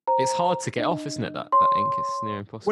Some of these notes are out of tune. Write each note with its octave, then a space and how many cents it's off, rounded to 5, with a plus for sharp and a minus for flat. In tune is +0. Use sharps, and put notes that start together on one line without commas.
C5 +5 A#5 +0
D4 +45 D#5 +0
C#5 +0 C6 +5